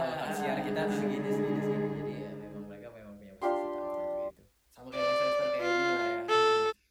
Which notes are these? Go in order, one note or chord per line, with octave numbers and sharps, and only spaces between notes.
D3 G3 G#3 D#4 G#4
D4 F4 G4 C6
D5
F4
A4